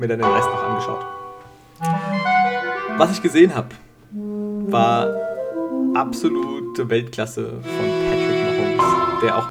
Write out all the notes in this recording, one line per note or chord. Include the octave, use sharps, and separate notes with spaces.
G4 B4 F#5 C#6
E3
G3
C6
F#5
B4
F4
G4
A3
G#3
G3
D#5
A#4
E5
C5
E4
C4
F4
A#3
F4
E3 E4 F#4
F4 C6 E6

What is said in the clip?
mir dann den Rest noch angeschaut. Was ich gesehen habe, war absolute Weltklasse von Patrick Mahomes, der auch